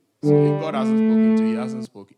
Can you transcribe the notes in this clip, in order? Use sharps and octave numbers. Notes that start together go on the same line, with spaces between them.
D3 G3
A3